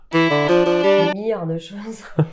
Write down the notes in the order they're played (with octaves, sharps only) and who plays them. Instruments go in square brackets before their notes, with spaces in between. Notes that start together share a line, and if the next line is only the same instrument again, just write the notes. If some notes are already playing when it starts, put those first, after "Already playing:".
[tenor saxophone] E3 [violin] E4
[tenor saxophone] D3
[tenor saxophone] F3 [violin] D4
[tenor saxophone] F3
G3